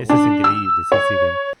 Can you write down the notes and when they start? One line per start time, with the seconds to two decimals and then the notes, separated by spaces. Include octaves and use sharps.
0.10 D4
0.44 E6
0.92 C#5